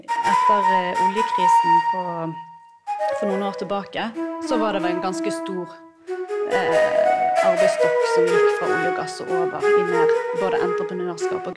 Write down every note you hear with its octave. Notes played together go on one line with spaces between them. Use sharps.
A#5
A#5
B5
A#5
A#5
B5
A#5
G#5
D#5
C#5
B4
E4
E4
D#4
E4
E4
F#4
G#4
B4
D#5
E5
F#5
E5
D#5
B4
A#4
A#4
G#4
F#4
F#4
G#4
G#4
A#4
B4
A#4
G#4
F#4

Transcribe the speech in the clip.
etter eh, oljekrisen på, for noen år tilbake, så var det vel en ganske stor eh, arbeidsstokk som gikk fra olje og gass og over i mer både entreprenørskap og